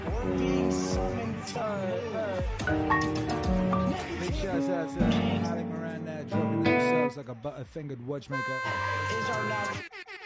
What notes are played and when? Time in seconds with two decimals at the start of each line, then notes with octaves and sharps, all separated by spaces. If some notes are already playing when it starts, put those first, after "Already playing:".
0.21 F#2
2.67 D3 D#3 G3 F#6
2.90 A5 C#6 A#6
3.27 D3 A#3 F#4
3.48 F#3
3.73 D6
4.53 C#3 C#4
5.00 G2 F3 A3 A#3 D5 F#5
6.31 A2 D#3 G3
6.66 B2 D3 B3 E4
8.32 C5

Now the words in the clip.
We're being summoned to move. Big shouts out to Alec Miranda dropping them subs like a butter-fingered watchmaker. Is our natural.